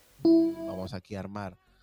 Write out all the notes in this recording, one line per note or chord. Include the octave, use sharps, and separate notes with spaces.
E4